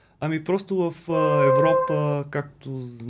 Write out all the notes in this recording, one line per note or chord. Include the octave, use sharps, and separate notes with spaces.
C5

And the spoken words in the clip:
Ами просто в Европа, както